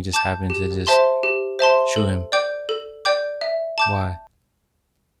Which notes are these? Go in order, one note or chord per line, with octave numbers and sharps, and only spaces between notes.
A5 D6 G6
G4
C5 E5 A5 C6
G4
C5 E5 A5 C6
A4
D5 G5 D6 G6
A4
D5 G5 D6 G6
E5
A5 D6 G6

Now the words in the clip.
just happened to just shoot him. Why?